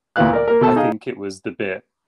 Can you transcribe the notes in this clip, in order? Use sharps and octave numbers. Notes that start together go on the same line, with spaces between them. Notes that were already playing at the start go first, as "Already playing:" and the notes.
D2 A#2 E3 B3 F5 F#6
A#4 D5
A#3 A#4
B2 A4 A5
D#4 G#4 D#5 F5